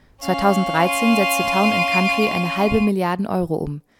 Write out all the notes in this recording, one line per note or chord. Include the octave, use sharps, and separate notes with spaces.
C#4 F5
C6 D#7